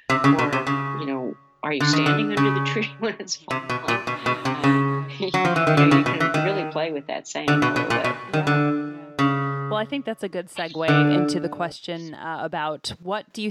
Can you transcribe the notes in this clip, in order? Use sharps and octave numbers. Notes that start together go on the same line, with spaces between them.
C3
C#3
B2
C3
C#3
D3
D#3
D3
C#3
C3
B2
A#2
B2
B2
C3
C#3
F#3
F3
E3
D#3
D3
C#3
B2
E3
D#3
D3
B2
B2
A#2
B2
D#3
D3
C#3
D3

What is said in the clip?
or you know, are you standing under the tree when it's Mhm. falling? Um, Right. you know, you can really play with that saying a little bit. yeah. Yeah. Well, I think that's a good segue into the question uh, about what do you